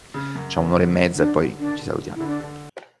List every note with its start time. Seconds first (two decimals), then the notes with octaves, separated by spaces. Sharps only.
0.14 C#3
0.35 F#2
0.56 F#1
0.76 D3
0.97 F#2
1.18 D3 D4
1.38 D3
1.58 F#1 D4
1.79 D3
2.00 D3
2.15 E4
2.20 D3
2.27 D4
2.40 D3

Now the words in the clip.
facciamo un'ora e mezza e poi ci salutiamo.